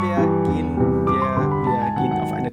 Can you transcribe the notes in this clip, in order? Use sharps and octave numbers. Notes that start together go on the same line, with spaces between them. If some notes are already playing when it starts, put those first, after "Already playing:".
Already playing: G2 C#6
E3 G3
E2
C3 E3 G3
G2 D6
C6
D3 G3 C6
B5
G#2 A5
G#5
D#3 F#3 F#5
F#5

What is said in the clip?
wir gehen, wir, wir gehen auf eine